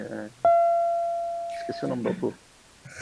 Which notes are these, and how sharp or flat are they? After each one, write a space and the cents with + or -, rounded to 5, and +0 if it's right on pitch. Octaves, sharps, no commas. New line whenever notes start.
F5 -40